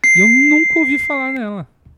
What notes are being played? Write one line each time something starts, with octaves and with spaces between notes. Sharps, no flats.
C7